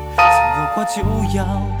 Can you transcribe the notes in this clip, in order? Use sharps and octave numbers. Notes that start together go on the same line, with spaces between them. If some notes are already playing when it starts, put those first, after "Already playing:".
F5 A5 A#5 D#6 D#7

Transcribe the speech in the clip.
曾有过就要